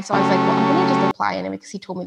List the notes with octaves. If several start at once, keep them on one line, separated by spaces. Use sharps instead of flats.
C#3 F#3 A3 C#4 G4 A4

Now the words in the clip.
So I was like, well, I'm going to just apply anyway because he told me